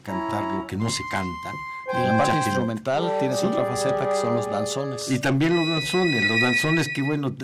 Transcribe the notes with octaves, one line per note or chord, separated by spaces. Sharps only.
C#4 E4 A#5
C6
C5 G5 G#5
G3 A4
G#4 D5
B6 D#7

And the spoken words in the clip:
cantar lo que no se canta. Y en la parte instrumental tienes otra faceta que son los danzones. Y también los danzones, los danzones que bueno,